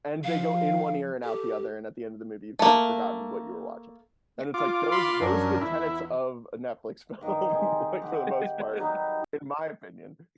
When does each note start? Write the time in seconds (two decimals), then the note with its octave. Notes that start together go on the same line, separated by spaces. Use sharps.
0.24 F3 F5
1.24 G4 A4
2.59 A3 A#3
4.54 F4 D6
4.92 F5 B5 C6
5.21 F#2 C#4 D4 A#4
5.62 E2 E4
7.21 G2 D#3 D#4
7.48 C4 D#4 G#4
8.02 G4 F#5
8.77 F#3 G3 D#4 B4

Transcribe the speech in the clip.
and they go in one ear and out the other, and at the end of the movie, you've kind of forgotten what you were watching. And it's like those those are the tenets of a Netflix film, like for the most part, in my opinion.